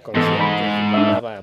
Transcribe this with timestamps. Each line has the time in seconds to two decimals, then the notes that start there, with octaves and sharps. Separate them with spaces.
0.16 G#2 E3 B3 A4
0.41 B5
0.94 D4 E5